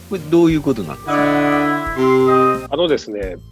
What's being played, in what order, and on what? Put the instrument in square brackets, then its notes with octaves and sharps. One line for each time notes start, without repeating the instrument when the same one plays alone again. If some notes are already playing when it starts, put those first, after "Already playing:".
[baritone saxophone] D3 [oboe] E4 [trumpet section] D5 D#5 F#5
[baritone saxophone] C3 [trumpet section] C6
[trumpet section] C4 D#5 D#6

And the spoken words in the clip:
これどういうことなんですか？あのですね、